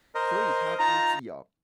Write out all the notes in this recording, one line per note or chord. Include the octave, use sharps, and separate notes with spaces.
A#4 C5 D#5
D#4 F4 A5 A#5